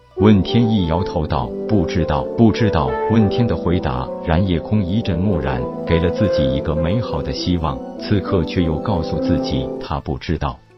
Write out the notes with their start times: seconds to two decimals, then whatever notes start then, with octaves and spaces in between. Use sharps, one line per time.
0.17 G2 F#3 A3 F#4
0.47 G4
0.77 D2 C3 E3 A3 A4
1.37 E2 D3 G3 B3
1.66 C5
1.97 F#2 D3 F#3 A3 C5
2.57 D2 D3 A3 B4
2.87 A4
3.16 A2 G3 B3 G4
3.76 A2 F#3 B3 B4
4.06 C5
4.37 E2 C3 G3 C5
4.97 F#2 D3 G3
5.27 C5
5.57 A2 E3 B3 B4
5.87 B4
6.17 F#2 E3 A3 C5
6.76 E2 C3 F#3 B3 C5
7.06 B4
7.37 A2 F#3 B3 E4
7.67 C4
7.96 A2 G3 B3 E4
8.26 D4
8.56 G2 E3 G3 B3 C4
8.87 C4
9.16 D2 C3 E3 A3 C4